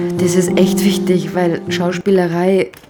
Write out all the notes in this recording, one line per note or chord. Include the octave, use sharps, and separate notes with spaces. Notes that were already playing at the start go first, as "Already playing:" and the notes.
Already playing: F3
F3
G3
F3